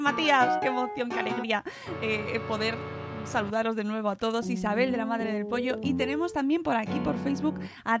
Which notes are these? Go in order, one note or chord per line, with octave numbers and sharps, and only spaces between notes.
F3 A#3 A4
G3 G4 G5
F#3 D#4 F#4 F#5
G#4
A3 F#4 G4 A5
A#3 B3 F#4
F#2 A#2 D3 A4 C#5
F#3
G3
C4
G#3
B4
A3
F2
A4
F#2 D3 F#3 G#3 B3 F4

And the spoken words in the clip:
Matías. Qué emoción, qué alegría eh, poder saludaros de nuevo a todos. Isabel de la Madre del Pollo. Y tenemos también por aquí, por Facebook, a